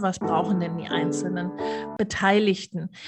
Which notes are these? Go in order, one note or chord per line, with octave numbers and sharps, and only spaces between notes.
G#2 E3 B3 F#4 A4
D3 G#3 B3 D4
D2 D3 A3 D4 F#4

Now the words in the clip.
was brauchen denn die einzelnen Beteiligten.